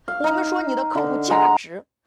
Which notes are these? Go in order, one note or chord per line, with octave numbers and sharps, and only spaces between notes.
F5
D#4
D3
G#3 F#5 A#5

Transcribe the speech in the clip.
我们说你的客户价值。